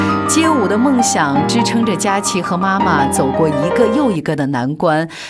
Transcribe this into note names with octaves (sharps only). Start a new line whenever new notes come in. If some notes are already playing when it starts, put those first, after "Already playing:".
Already playing: G2 D#3 G3 D6
D#6
D6
C6
G5
A#2 G3 G#5
A#5
D6
D#6
D6
D6
D6
F2 D#3 G3 A#5
G#5
G5
D#5
D5
C5
A#4
C5